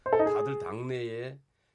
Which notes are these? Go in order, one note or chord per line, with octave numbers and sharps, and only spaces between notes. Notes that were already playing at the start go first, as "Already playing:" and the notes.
C5
A4
D#4
G#4